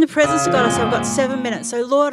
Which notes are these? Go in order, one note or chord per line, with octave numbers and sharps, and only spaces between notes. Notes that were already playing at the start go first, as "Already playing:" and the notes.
C#3
F3
G#3
A#2
G#2
A#2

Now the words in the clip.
the presence of God. I said, I've got seven minutes. So, Lord,